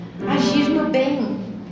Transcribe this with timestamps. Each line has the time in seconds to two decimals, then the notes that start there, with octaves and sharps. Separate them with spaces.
0.20 F1 G3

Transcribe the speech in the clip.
agir no bem,